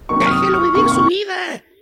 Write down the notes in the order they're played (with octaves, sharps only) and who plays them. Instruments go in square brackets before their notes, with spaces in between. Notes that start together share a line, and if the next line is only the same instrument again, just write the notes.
[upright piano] C3 D#3 F#3 A#3 D#4 C#6
F6
D#6
C#6
C3 D#3 A#3 C#6
C#6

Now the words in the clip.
déjelo vivir su vida.